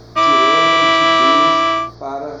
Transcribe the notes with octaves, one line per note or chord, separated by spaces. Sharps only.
E4 D6